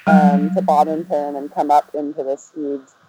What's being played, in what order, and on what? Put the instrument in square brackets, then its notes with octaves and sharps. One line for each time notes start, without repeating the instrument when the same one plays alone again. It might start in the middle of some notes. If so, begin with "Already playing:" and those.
[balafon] F#3 G3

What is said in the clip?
um, to bottom turn and come up into this huge